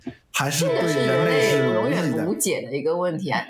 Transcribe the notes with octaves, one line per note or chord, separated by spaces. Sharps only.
E4 A4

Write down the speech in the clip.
还是对人类是永远无解的一个问题啊！